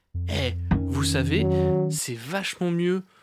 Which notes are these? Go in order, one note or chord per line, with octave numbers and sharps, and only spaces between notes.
F2
D#3 C#4
F#3